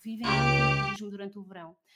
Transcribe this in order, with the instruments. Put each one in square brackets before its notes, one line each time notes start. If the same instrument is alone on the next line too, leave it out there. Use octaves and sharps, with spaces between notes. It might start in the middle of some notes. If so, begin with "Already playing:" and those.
[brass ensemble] C#2 [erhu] G4